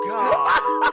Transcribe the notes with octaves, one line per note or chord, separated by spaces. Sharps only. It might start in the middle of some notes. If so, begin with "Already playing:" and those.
Already playing: D#4 G#4 B4 B5
B5
C#6
C#6
D#6
D#4 G#4 B4 B5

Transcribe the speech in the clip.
God.